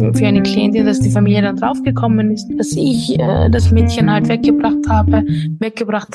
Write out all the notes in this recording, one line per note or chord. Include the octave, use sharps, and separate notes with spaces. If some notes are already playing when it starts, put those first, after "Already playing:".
Already playing: A#2
C4
G3
C4
C4
A#2
G3
C4
C4
A#2
G3
A#3
D4
D#3
A#3
D#3
F2
F2
A#3
D#3
A#3
D4
D4
F2
D4
D#3